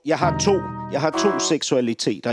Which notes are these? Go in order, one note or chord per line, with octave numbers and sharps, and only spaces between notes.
E2 B2 D3 G3 D#4 A#5
F#3 E4 C6 D6